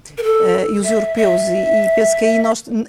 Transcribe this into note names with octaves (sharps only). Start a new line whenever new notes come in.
A#4
A4
E5
E5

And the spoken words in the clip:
Uh, e os europeus, e, e penso que aí nós,